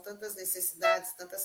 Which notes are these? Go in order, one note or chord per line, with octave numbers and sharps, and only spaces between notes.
E5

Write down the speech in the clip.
tantas necessidades, tantas